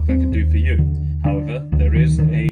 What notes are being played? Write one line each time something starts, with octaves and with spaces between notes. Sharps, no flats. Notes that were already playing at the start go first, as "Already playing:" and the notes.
Already playing: D#2
C4
D#2
D3
D3 D4
D2 D3
D#3
D3 D#3